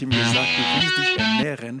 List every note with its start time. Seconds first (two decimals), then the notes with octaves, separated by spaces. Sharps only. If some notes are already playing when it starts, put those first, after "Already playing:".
0.12 A#2
0.33 B3 G#5
0.80 F#4
1.19 A3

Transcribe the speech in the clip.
ihm gesagt, du willst dich ernähren